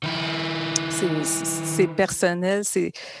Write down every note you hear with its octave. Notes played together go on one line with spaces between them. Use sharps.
D#3 E4